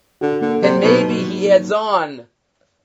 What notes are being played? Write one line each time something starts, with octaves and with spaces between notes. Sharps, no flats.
D3 F#4
D3 A#3
C3 F#3
B2 D#4